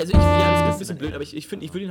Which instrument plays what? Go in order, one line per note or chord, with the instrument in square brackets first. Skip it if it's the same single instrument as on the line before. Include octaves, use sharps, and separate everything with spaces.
[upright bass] F2 E3 [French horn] D4